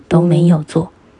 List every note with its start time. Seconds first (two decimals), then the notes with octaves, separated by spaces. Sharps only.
0.12 F3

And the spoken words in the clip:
都没有做，